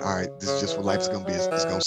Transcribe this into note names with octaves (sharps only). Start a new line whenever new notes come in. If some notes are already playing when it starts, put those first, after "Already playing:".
Already playing: C#3
C#3
E3
F#3
G3
F#3
E3